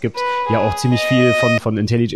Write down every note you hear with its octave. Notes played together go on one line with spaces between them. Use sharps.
B4
G#4
D#5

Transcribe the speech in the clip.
gibt, ja auch ziemlich viel von, von IntelliJ.